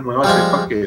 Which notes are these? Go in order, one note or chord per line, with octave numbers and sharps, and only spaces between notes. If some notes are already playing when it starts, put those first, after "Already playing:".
F3 G3 G#3